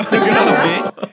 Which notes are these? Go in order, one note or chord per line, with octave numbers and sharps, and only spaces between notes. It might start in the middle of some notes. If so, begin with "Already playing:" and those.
Already playing: E3 A3 D4
G4
G#4
G4
G3 A#3 D4 F#4